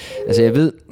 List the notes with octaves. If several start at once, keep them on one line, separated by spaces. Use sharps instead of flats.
C5
G#4
A#4
C5